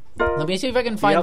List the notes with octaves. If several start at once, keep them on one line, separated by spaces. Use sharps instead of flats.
F4 A#4 D#5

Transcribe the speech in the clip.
Let me see if I can find Yep.